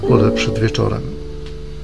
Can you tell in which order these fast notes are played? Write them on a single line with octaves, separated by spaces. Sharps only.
G4 A#3 B4 C#5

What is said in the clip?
pole przed wieczorem.